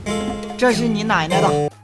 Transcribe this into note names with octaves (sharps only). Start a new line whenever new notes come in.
G#3 F4 A4
A1
D3 E3 G3 C5
D3